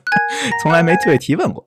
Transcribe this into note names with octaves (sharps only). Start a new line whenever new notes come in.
F#6
A#4 G#5 G#6
A#4
F#5 A#5 A#6
A#4 F#5 F#6
C5 G#5 G#6
A#6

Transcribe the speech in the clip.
从来没被提问过。